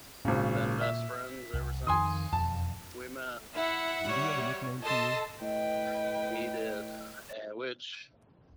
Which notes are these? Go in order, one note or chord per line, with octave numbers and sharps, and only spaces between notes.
G#1 A#2 C#3
E5
C2
F2 D#3 G#5 C6 D#6
E1 F2 A5
E4 E5 F#5
G3 C#5
A4 D#5 A5 C6
A2 B4 D#5 G5